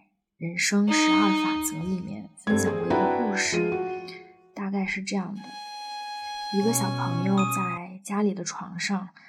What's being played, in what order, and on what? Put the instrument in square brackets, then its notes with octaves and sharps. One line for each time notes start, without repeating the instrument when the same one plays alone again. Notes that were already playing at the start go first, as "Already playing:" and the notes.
[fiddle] D#4
[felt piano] G2 C4 A4 G#6
C4 G#4
D4 E4 F#4 B4 G5 A#5
F3 G#3 F4 D#7
F#4
[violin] G#5
[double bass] B2 C#4
[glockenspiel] D#6 D#7